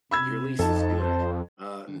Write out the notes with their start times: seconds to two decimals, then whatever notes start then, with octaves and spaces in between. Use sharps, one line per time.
0.11 C3 B5 E6 G#6
0.59 F2 D#4 A4 A5
0.98 C5